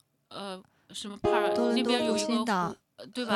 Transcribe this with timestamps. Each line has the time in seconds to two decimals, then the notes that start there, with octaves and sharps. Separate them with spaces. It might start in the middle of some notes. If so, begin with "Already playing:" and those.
1.24 G#3 F4 G4 G#4
1.99 D#4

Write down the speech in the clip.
呃什么 park 那边有一个湖对吧？